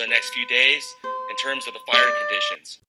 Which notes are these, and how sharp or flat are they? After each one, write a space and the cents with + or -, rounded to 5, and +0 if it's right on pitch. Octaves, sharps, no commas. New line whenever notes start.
B4 +35
C5 -25
D5 +20